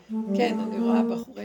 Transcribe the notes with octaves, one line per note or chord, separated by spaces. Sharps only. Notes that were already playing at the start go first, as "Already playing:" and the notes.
A3
G3
A3
A#3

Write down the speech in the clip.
כן, אני רואה בחורי